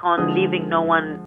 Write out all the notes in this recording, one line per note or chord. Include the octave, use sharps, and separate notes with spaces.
D3 F3 G#3 D#6